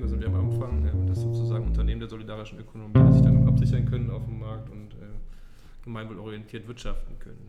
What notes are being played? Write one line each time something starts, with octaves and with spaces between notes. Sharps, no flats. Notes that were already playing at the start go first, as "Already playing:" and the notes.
C2
F#2
A#2
D2
F#2
A#2
A1
A1 C3